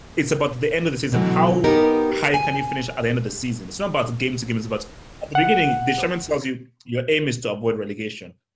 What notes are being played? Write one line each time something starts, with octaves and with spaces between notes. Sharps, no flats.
B2 D3 E3 F#3
B3 D#4 G4 A#4
G#5
F#5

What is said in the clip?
It's about the end of the season. How high can you finish at the end of the season? It's not about game to game. It's about at the beginning. The chairman tells you your aim is to avoid relegation.